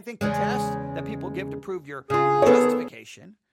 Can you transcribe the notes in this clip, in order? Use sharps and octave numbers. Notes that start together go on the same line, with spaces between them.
E2 C#3 G#3
C#3 F4 G#4
D#3 B3 A4 C#5